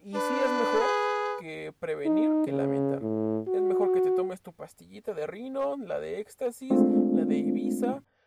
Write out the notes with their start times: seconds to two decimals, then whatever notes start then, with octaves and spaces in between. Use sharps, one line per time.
0.14 D4 B4
0.81 G#4
2.06 D#4
2.47 C#3
3.01 A2
3.48 F#4
6.70 G#3 A3 C4 D4 F4